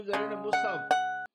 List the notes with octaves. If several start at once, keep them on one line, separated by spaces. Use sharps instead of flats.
C#3 G#3
F#5
F#5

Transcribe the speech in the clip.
üzerine Musab